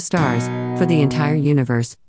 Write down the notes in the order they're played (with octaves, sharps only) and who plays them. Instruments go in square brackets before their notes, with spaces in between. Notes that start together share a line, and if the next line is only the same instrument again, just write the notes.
[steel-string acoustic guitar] B2 F#3 D#4 A#4